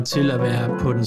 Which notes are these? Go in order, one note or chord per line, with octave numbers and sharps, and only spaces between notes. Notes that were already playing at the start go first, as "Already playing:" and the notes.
D#3 F3 C5 C#5
D3 F#3 B3 F#4 B4 C#5
F#3 A3 C4 F4 A4 B4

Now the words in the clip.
til at være på den